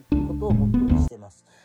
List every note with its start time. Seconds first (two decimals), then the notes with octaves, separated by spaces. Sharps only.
0.12 C#2 D4
0.50 E1 A2 G#3
0.74 B3
0.88 F1 D2 B3